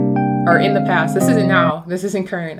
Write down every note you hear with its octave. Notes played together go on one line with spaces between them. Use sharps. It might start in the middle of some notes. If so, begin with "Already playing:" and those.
Already playing: C3 G3 A#3 D4
G5
D3 G#3 C4 F5
C3 F3 C4 D#5
D#5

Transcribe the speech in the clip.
or in the past, this isn't now, this isn't current.